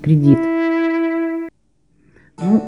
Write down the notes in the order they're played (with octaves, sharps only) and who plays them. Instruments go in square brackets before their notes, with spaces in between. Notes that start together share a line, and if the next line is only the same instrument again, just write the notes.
[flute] E4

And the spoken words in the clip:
кредит. Ну,